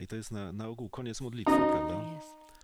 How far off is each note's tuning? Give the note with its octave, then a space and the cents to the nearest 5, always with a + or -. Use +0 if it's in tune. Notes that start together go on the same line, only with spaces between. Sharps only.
D#4 -15 D#5 -30 A#5 +0